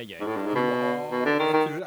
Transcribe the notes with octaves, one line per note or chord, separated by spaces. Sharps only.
G#2
A2
G2
G#2
B2
B2
D3
D#3
D#3